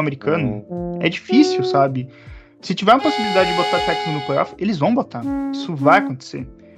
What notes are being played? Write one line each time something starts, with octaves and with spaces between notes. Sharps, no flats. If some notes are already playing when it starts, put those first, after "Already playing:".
G#2
F3
F#4
G#4 F#5
C#4
C#4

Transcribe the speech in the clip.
americano? É difícil, sabe? Se tiver uma possibilidade de botar Texas no playoff, eles vão botar. Isso vai acontecer.